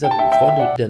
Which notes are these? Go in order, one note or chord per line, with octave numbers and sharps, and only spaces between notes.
G5
A5
E5 G5
E5 G5
E5
D5 F#5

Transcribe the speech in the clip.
sage, Freunde der